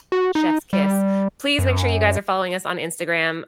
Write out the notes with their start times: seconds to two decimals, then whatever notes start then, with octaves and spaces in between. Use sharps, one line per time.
0.12 F#4
0.35 D#4
0.73 G3
1.59 F#2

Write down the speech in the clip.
chef's kiss. Please make sure you guys are following us on Instagram.